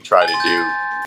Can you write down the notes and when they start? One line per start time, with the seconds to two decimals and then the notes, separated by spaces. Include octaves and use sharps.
0.22 G#5
0.28 A6
0.34 C6
0.40 G6
0.46 A6